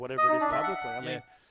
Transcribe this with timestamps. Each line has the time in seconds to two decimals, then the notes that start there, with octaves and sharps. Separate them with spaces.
0.18 D#5
0.29 D#4
0.41 D4
0.52 E5
0.63 F#5